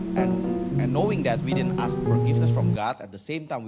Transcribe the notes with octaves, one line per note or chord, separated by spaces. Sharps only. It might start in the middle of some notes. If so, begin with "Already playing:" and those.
Already playing: F#3 A3 E4
F#3
B3 F4
C#3
F#3
D#3
F#3 F#4
B3 G4
A#2 G#4
A#2
F3